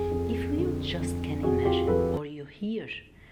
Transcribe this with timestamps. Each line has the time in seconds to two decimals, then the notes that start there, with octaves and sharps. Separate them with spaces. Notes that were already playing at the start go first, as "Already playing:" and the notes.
Already playing: F2 G#4
0.11 F2
0.56 D3
1.00 F2
1.43 F2 F#4 G#4
1.65 F4 G4
1.87 F3 A4 B4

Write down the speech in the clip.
if you just can imagine or you hear